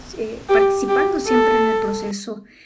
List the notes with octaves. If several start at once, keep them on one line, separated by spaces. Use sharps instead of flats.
G4
G4
A4